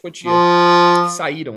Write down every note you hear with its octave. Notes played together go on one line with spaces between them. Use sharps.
F3